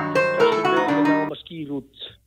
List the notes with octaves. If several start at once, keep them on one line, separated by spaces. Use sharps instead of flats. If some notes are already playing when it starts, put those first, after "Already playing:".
Already playing: G2 D#3 F#3
C5
A2 A3 A#4
A4
F#4
D#4
G2 D#3 G3 D4
D#4